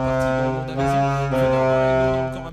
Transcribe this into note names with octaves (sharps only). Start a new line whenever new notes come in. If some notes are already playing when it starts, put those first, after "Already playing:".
Already playing: C3
C#3
C3